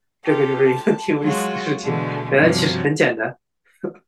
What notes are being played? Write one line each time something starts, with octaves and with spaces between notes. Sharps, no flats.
F4 G4 A4
A5
F#3 G#3 F4 F#4
B2 D3 E3 G#3 A3
G2 C3 F3 F#3